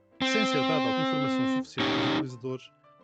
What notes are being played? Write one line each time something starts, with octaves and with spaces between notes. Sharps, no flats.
C4
C#4 D#4 G4 C#5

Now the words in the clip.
sem ser dada informação suficiente aos utilizadores